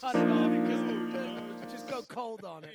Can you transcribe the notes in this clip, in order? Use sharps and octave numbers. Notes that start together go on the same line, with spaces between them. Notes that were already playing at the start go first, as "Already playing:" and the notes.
F3 A#3 D4 D#4